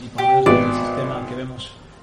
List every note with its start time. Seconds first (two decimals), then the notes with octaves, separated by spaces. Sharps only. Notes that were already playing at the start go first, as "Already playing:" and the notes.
0.18 G4
0.46 G#1 B3 D5